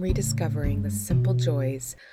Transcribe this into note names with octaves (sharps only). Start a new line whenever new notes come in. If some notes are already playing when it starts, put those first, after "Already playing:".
A2 C#3
G2 G#3
B2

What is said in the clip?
rediscovering the simple joys